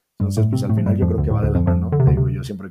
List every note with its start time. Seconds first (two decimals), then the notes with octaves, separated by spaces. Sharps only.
0.20 G2 G3
0.37 A2 A3
0.53 C3 C4
0.69 A2 A3
0.77 F3
0.86 G2 G3
1.02 F2 F3
1.18 D2 D3
1.30 A2
1.42 D2 D3
1.55 F2 F3
1.67 F2 F3
1.92 D3
2.00 C3
2.07 D2 D3
2.17 C3